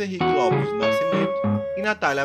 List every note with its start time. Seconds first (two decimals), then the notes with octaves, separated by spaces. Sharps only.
0.20 E2 F#4
0.51 C#3 E3 G3 G#4
0.82 A2 C#5
1.12 E3 G3
1.44 G#2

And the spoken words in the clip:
Henrique Lopes do Nascimento e Natália